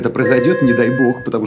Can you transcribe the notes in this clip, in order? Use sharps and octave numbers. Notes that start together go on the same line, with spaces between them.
B4 C5 G#6 A#6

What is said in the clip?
это произойдет, не дай бог, потому